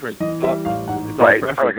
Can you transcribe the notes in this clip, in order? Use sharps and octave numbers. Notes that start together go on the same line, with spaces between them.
E3 D#5
G3 E5
A1 F5
G#2 F#5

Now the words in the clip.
preference. It's all it's all Right. preference.